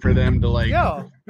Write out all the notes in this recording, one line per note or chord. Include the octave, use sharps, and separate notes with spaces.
B1 F2 G#2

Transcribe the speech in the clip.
for them to like Yeah.